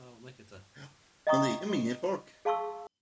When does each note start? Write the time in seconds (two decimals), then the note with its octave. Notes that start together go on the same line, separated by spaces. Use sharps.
1.27 D#5 E5 G5 A#5 C#6 D#6
2.45 G#4 F5 A5 C6 C#6 E6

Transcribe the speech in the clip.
jeg merke til. Men det er ikke mindre folk.